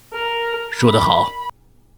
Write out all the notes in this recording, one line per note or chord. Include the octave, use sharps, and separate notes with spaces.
A#4
B5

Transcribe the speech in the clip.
说得好。